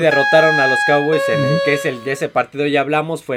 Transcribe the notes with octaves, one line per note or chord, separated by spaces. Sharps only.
G#5
C#5